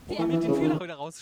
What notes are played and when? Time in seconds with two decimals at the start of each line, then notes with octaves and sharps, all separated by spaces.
0.19 E3
0.33 E3
0.48 C#3
0.62 D#3